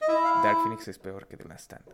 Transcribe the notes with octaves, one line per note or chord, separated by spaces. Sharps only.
D#5
E4 E5
F5